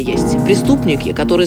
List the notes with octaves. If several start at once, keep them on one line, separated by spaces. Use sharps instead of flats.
F3 G#3
B2 D#3
A#2 C#3
A#2 C#3
A#2
A#2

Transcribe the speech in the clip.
есть. Преступники, которые